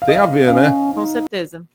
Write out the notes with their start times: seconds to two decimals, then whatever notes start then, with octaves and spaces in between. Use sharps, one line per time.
0.02 F5
0.09 D#5
0.16 F5
0.48 C#4 F5
0.94 D#4